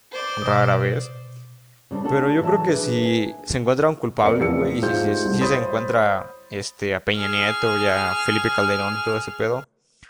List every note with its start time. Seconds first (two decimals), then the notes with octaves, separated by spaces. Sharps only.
0.11 C5 D5
0.42 B2
1.91 C#3 G3 C4 D4
2.04 D4 F#4 G4 A4
2.41 E3 F#3 C#5 E5 A5
2.68 D4 G#4 B4
3.00 E5 G#5
4.22 F2 A#3 B4 D5 C#7
4.39 E2 A2 F3 C4 E6 C#7
4.82 G#2 A3 F4 G4 C5 G6
5.25 C2
5.41 C5 C#5 B5 C6 D#6 A6
7.16 G#4 F6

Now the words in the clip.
rara vez. Pero yo creo que si se encuentra un culpable, güey, y si, si, se encuentra este, a Peña Nieto y a Felipe Calderón y todo ese pedo,